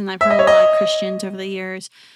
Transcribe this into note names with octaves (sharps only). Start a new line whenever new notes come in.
E5
D#5
C#5
D#5